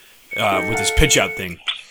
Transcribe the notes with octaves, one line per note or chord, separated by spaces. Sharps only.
C#7
D#4 G4 A4 C#7
A4 F5 F#5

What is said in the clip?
uh, with his pitch out thing.